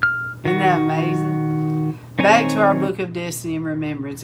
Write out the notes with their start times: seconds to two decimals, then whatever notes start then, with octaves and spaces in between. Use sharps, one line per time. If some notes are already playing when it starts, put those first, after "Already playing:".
0.03 F6
0.45 D#3 F#4
2.19 D#3 C4 C#5 G#5 A#5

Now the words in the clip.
Isn't that amazing? Back to our book of destiny and remembrance.